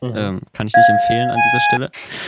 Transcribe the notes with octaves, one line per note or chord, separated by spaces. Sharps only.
F5 G#6
G#5